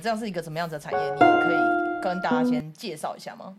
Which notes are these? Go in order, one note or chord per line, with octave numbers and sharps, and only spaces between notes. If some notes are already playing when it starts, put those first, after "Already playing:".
G#4 C#5 F#5
D#4 F4 F5
B3